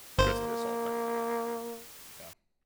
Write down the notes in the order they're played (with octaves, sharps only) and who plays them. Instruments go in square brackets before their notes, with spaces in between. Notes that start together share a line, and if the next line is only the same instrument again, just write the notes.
[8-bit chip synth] G1 C5 [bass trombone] A#3